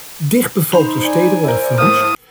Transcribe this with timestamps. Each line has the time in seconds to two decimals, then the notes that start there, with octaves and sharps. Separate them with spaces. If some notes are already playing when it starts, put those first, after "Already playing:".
0.72 D#4 C5 B5 F7
1.04 D5 G#5
1.44 E4 A#4 C5
1.78 A2 A#3 A5 D#6 F6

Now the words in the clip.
dichtbevolkte steden worden verwoest